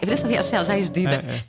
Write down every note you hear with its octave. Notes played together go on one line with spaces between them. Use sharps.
F#2 C#3 E3 D5
D5
C#5
D5
F2 D3 F#3 C#5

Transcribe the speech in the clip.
لسه في أشياء جاي إيه، جديدة إيه.